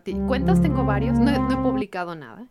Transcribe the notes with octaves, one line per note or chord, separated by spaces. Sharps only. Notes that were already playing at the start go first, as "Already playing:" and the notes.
C#2 C#3 G3
F3
C4
A#3
C4